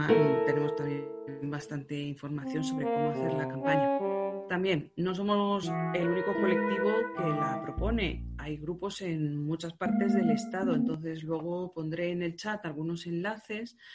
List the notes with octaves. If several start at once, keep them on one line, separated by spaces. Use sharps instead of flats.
A3 E4 A#4
C4
A#3
C3
C#4
G3
E3 F#4 G#4 E5
A#4 B4 C#5 F#6
G#3 E4
D#3 E5 G5 D6
A#1
G#3 A#3 F5
A#3 C4